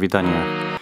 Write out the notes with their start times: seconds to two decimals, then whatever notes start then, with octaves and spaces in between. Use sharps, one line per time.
0.17 D#3 F#3 A#3 D#4